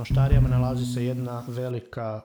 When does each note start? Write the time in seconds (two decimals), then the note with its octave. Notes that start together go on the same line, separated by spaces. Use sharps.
0.10 C3
0.32 B2